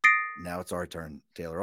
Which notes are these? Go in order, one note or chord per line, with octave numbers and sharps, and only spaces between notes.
D#6 A6 A#6 C7 D7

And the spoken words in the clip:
Now it's our turn, Taylor.